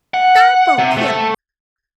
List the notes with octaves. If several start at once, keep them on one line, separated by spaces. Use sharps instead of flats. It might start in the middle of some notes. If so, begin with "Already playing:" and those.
F#5
C3
A3